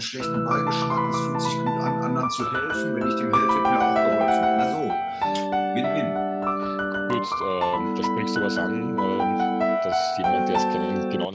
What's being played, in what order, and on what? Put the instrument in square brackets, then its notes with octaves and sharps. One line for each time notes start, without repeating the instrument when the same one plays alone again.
[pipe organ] C3 E3 A3 E4 B4 [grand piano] E6
[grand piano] E6
D6
A5
D6
C6
B5
C6
D6
A5
B5
A5
A5
D6
E6
F#6
[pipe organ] A3 E4 G4 C5 [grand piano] F#6
[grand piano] E6
D6
B5
G5
F#5
E5
E5
G5
F#5
F#5
F#5
G5
[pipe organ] G3 D4 G4 D5 [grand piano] A5
[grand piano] F#5
E5
F#5
E6
D6
E6
F#6
F#6
C6
D6
C6
A5
[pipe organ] G3 B3 E4 A4 [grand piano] B5
[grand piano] B5
F#6
F#6
B5
G5
F#5
E5
F#5
[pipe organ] G3 B3 F#4 A4 C5 [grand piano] G5
[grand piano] A5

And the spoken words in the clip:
schlechten Beigeschmack, es fühlt sich gut an, anderen zu helfen. Wenn ich dem helfe, wird mir auch geholfen. Na so, mhm. Win-win. Gut, äh, da sprichst du was an. Äh, dass jemand, der jetzt keinen genauen